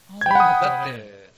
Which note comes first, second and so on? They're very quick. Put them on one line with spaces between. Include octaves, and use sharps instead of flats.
G#6 G5 B5 F#5 D#6